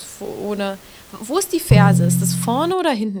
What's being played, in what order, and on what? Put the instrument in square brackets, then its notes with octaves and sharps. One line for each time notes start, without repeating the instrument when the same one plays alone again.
[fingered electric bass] C3 F3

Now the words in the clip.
ohne, wo ist die Ferse? Ist das vorne oder hinten?